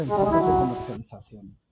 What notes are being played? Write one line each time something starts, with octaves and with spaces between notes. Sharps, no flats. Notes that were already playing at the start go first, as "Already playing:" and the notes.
G#3
G3
G#3
E4
F#3